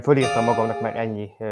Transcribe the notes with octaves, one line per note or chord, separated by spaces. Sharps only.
G#4 D5 F5 D#6